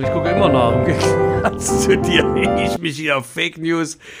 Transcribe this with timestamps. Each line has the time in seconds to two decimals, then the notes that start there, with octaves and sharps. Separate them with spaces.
0.03 G1 C5 E5
0.25 D5 F5
0.36 F2 C3 E3
0.48 C5 E5
0.69 G1 C5 E5
1.02 F2 C3 E3 G4 B4
1.19 G4
1.35 E1 G4
1.68 D2 C3 G3 B3 G4
2.01 E1 F4
2.13 A4
2.23 G4
2.34 D2 C3 G3 B3
2.45 D5 F5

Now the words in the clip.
Ich gucke immer nach. Im Gegensatz zu dir, ich mich hier auf Fake News.